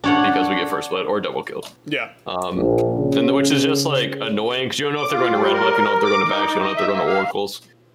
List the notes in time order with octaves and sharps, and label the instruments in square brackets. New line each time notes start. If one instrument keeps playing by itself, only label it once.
[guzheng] D4 C#5 F#5
[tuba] A#1
C#3
[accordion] D6
F4
G3
A#4
D6
D#4
D#5
E5
A#3
F5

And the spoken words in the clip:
because we get first blood or double killed. Yeah. Um, and the, which is just like annoying because you don't know if they're going to red buff, you don't know if they're going to backs, you don't know if they're going to oracles,